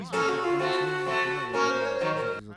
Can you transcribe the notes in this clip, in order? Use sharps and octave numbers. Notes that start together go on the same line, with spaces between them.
A#3 C#4 A4
F#4
F4
A3 C4 F#4
A3 C4
A#3 C#4 A#4
C5
C#5
D#3 F#3 C5
A#4